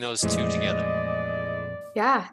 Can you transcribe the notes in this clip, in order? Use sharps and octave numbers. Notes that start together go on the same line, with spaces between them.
F2 A#2 E3 G#3 A3 D5 D#5